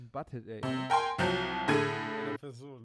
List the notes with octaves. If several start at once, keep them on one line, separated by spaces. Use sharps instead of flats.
C3
A#4 G5 G#5 C6
C2 F3 F#3 G6
A2 D3 G#4 G#6 D#7